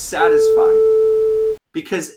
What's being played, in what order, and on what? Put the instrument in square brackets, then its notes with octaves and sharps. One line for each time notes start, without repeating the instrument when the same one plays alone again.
[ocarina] A4